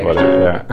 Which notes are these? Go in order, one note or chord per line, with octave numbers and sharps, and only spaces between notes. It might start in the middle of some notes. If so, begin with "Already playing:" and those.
C#3 F#3 C#5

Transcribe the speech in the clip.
Hefe wurde. Ja.